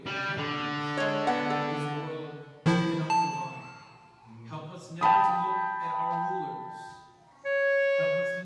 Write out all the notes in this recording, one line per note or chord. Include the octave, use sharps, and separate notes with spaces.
G3
D3
G#3 C#5
B3 F#5
A4
D#3 F3 E4
A5
G5 A5 B5 D#6
C#5